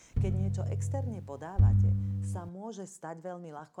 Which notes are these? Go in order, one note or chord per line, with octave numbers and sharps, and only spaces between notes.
G2 C#3
G2